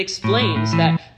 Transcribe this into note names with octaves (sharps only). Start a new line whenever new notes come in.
A2
A2
A2
E3